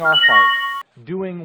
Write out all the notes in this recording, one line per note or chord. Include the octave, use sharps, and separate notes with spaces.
F6
F#7
A#6
C#6